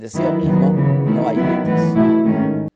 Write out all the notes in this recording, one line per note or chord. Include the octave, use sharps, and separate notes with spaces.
D#3 F#3 B3 E4
D#2 D#3 F#3 B3
C#3 E3 B3
D#3 A3 E4
D#3 F#3 B3 E4
A2 E3 B3
B2 A3 E4
G#2 D#3 A3 C#4